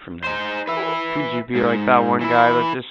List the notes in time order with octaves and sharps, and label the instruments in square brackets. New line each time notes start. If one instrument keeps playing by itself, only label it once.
[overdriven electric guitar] D#4 C5
B4 E5
G#2
E3 E4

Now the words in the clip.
from there. Would you be like that one guy that just